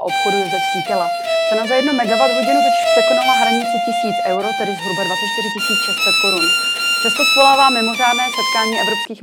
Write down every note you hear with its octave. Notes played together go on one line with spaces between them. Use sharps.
G5
G5
F5
E5
D5
E5
F5
E5
G5
F5
G5
A#5
F6
E6
F6
F6
E6
E6
D6
C6
A#5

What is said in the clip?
obchodu Josef Síkela. Cena za 1 MWh hodinu totiž překonala hranici 1000 euro, tedy zhruba 24 600 korun. Česko svolává mimořádné setkání evropských